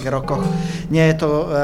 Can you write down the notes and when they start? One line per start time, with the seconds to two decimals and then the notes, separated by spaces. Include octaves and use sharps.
0.24 F3
0.30 D3
0.36 F#3
0.41 E3